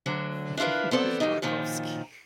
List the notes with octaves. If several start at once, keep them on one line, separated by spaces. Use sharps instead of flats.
D2 D3 F#3 D4
D4 E4 F4 A#4 B4
B3 C4 A4 D5
A#2 F#3 G3 D#4
F#2 A#2 D#3 F3